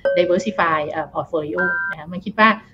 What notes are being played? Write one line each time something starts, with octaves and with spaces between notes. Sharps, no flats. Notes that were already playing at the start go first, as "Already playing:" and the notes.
C#5
B5 F6 G6